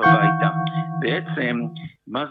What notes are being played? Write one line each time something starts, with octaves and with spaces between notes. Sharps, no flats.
D#3 E3 F5 F#5 C#6 G6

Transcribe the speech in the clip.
הביתה. בעצם, מה